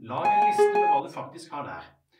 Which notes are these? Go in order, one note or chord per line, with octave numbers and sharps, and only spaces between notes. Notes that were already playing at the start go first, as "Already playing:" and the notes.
G#5
G#5
G#4
G#5